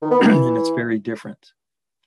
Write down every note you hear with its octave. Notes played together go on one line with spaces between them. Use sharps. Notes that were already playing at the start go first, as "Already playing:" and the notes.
D#3
B3
D#3
E3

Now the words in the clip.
and it's very different.